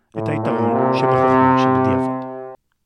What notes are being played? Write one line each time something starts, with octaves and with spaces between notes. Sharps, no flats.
A2
A#2
C3
C3